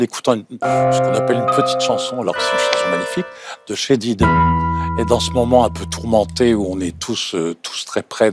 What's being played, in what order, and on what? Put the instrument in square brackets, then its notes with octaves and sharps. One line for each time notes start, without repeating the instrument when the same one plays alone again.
[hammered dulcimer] C3 F5
[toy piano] D#6
[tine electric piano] A#4 B5 F#6 [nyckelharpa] C5 E5 [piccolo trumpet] D5
[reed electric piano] E2 E3 B5 F6